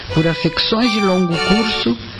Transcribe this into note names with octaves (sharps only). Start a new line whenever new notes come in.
B4
G5 D6
F#4 A4 D5 F6